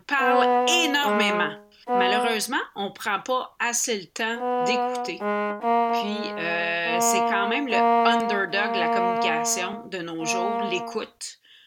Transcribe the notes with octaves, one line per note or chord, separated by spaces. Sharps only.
B3
G#3
B3
B3
G#3
A#3
G#3
A#3
A#3
A#3
A#3